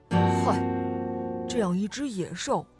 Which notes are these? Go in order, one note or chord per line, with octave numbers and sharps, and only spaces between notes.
G2 F3 A#3 C4 F#4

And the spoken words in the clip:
：“嗨。”这样一只野兽，